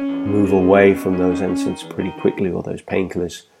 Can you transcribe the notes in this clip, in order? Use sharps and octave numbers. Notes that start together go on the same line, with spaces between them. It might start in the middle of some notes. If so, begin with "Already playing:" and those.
Already playing: C#4
E2
G#3
G#3
G#3
B2
B2
C#4
D#3 D#4
C#4
D#3
E2
D#3
D#3